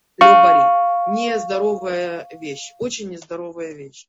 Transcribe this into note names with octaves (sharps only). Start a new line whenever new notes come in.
F5 C#6